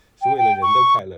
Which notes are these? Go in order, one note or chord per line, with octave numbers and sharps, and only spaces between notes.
G5
G5
C#6